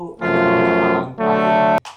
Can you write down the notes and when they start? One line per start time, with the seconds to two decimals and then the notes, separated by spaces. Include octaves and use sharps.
0.21 F#2 F3 A3 F4
1.20 D3 F#3 A3